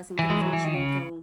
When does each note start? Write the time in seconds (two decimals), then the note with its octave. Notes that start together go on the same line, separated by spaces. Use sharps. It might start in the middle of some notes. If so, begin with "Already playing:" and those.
0.19 E3
0.30 G#3
0.41 F#3
0.53 E3
0.64 D#3
0.74 C#3